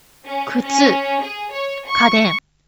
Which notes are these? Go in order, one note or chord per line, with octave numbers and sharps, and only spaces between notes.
C#4
C#4
G#4
C#5
C#6